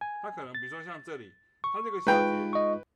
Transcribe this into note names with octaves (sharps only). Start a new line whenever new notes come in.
G#5
A6
C#6
G#3 D#4 F4 B4 G5
D#5 C#6